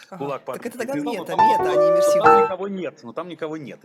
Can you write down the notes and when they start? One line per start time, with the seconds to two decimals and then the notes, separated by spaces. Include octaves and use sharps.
1.39 A5
1.59 F#4
1.74 D5
2.24 A#4 G5 A5 E6